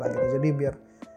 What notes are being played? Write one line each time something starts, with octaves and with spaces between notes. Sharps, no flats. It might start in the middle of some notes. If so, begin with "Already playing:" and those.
B4
C5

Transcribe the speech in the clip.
lah gitu. Jadi biar